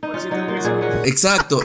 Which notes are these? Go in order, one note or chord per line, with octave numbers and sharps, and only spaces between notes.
D#4
C#4 F4
F#3 D#4
A#3 F4
F#4
A#2 G#4
C#4 F#4